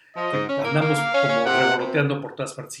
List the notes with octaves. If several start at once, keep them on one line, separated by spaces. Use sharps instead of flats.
F3 D#5
G#2
C#4
A#3
A#3 F5
A#3
C#4
C#4
C3 F#5
C3
C3